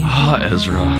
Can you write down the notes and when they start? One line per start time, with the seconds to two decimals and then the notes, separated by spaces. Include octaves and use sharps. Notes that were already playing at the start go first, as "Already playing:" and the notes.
Already playing: C2 C3
0.20 A#3
0.37 G#3
0.54 G#3
0.71 D#2 C#3 C#4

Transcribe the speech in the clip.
Ah, Ezra.